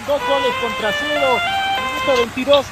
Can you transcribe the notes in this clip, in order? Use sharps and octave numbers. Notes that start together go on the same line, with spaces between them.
B4
C5
D5
F5
G5
C5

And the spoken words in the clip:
dos goles contra cero. Minuto 22,